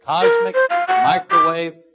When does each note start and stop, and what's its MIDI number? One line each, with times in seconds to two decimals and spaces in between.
0.22 0.44 70
0.54 0.66 72
0.70 0.84 77
0.88 1.16 78
1.31 1.47 86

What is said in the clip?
Cosmic microwave